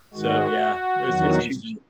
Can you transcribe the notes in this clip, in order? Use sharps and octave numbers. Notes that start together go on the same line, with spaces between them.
G#2 D#3 G#3 F#4
E2 D#3 F#3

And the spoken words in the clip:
So yeah, it's, it's That's Houston.